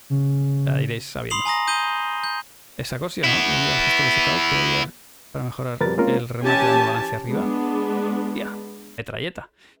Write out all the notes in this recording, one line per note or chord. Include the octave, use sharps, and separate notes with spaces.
C#3
B5 C6 D#6 C7 F7 F#7
G#5 A#5 D#6 A#6
D#6 G6 D#7 G7
G6
B3 E4
F2 B2 G3 A#4 B4 A6
G#3 A#3 C4 C#4 F4 A#4
E3 C#4 G4 G#5 A5
G#3 B3 D4